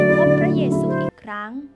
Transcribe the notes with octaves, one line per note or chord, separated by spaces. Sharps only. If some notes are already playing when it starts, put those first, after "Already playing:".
Already playing: D3 F#3 A3 D5
E4
D3
A3
F#3
E4
C5